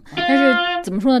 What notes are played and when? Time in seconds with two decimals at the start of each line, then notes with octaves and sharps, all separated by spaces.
0.18 F4